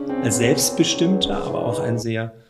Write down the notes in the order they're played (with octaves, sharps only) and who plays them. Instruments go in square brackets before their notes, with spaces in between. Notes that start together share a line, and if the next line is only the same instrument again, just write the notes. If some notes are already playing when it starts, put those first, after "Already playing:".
Already playing: [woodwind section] C#3 [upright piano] C#4 D4
[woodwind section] C#2 [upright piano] C4
[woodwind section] C#3 [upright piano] B3
[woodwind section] C#2
[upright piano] C4
[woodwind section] F#3
[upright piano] C#4
[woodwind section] C#2
[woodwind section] G#2 [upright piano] D4
[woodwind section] E3 [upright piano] D4
[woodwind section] G#2 [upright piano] D#4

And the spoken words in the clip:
als selbstbestimmter, aber auch ein sehr